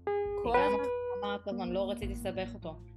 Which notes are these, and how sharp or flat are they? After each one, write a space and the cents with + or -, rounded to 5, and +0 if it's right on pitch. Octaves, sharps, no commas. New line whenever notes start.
G#4 -30
B4 -15
A#3 +25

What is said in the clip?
כל כי גם הזמן, אמרת הזמן, לא רציתי לסבך אותו.